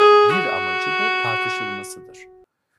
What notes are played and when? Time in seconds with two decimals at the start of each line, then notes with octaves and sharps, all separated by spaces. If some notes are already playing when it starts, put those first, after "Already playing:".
Already playing: G#4
0.32 F#4